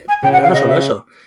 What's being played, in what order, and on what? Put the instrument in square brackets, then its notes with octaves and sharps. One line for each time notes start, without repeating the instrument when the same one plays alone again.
[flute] G#5
[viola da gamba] C#3 [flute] G5
[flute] F#5
F5
[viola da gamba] C#3 [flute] D#5
[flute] E5